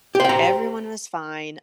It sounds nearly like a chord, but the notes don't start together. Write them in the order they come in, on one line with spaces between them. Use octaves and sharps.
G4 C5 G5 A#5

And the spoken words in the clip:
Everyone was fine.